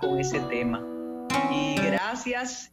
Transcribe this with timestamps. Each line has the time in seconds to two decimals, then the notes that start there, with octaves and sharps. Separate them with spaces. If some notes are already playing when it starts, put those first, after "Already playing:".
0.03 F#4
0.32 B3 E4 D5
1.30 C4 C#4
1.77 G3